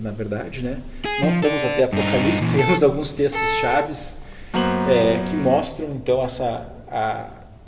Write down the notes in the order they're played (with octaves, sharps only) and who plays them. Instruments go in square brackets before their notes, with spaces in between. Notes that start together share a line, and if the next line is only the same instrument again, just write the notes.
[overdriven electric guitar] G#4
F3
A4 D5
G2 D#4
A#2 E3
A4
[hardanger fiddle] A4
[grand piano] F#2 A#3 B3 C5 F#7